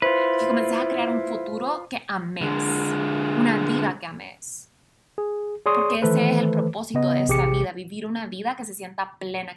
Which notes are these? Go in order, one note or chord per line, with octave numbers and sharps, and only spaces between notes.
E4 F4 B4 C5 C6
D3 G#3
G#4
G#4 C#5 D5 C6 C#6 D#6
D#3 E3 A3 A4 B4 C5
C#3 B3 D#5
A1 C3 G4 G#4 D6 C#7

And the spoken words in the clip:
y que comences a crear un futuro que ames, una vida que ames. Porque ese es el propósito de esta vida, vivir una vida que se sienta plena,